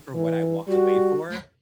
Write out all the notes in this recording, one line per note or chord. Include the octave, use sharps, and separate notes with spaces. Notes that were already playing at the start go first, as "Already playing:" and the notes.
E3
G3 F#4